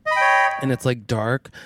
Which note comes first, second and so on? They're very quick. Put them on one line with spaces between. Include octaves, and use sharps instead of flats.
D#5 B5 G5 C#5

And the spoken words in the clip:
and it's like dark.